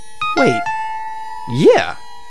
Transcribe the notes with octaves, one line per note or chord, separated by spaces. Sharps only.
D#6
F5
A5